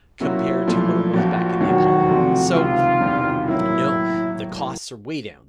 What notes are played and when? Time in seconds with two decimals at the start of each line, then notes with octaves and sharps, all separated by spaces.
0.20 A#2 F#3 A#3 C#4 E4 F#4
0.67 B1 A#2 F3 A3
1.13 A#1 A#2 F3 F#4
1.60 E1 D#2 D#3 F#3 F#4
2.08 E2 C3 F3 A3 C4
2.53 C#2 C3 D#3 F4
3.01 E1 E2 C3 D#3 G3
3.47 A2 F#3 A#3 E4